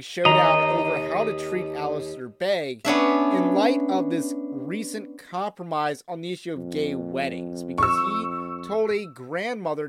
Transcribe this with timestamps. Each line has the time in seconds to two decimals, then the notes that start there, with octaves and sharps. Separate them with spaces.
0.25 D#2 D#5 A#5
2.85 B3 C#4 D4 E5
6.56 F2
7.78 C#6 E6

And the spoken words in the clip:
showdown over how to treat Alistair Begg in light of this recent compromise on the issue of gay weddings, because he told a grandmother